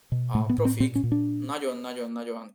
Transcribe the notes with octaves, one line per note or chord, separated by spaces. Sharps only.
B2
A2 A3
B3
A2
C4
A#2 C4
C#4
A#2
D4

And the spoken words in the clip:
a profik nagyon-nagyon-nagyon